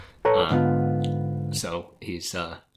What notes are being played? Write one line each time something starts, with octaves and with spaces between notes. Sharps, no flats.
A4 B4 C#5 A5 A#5
G#2 D3 B3 F4